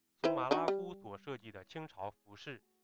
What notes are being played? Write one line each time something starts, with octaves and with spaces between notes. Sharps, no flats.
E4 B4 C5
D4 D#4 F#4
G3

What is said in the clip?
苏麻拉姑所设计的清朝服饰